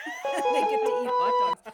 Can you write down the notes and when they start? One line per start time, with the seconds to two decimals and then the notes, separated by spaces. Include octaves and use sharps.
0.25 C#5 G#5
0.45 B4
0.66 A4
0.86 B4
1.06 B4 B5
1.26 B4